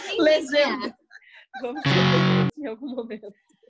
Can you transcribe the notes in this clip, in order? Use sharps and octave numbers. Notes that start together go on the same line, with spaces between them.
C#3 F#3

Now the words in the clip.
legenda. Vamos fazer isso em algum momento.